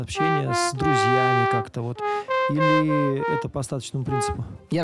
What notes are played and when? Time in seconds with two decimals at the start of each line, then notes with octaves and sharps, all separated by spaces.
0.17 G4
0.47 F4
0.78 G4
1.98 G#4
2.29 C5
2.59 C5
2.89 C5
3.19 A#4
4.10 G#4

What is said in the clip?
общение с друзьями как-то вот? Или это по остаточному принципу? Я